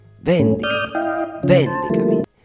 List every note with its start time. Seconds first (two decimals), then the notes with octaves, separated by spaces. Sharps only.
0.39 A2 A3 C#4
0.63 D5 D#6 F6 G6
0.95 E4 D#5 F5 G5
1.43 C#3 F3 C#4
1.66 C5 A5
1.90 D3 F3 G3 A3 A#3 E4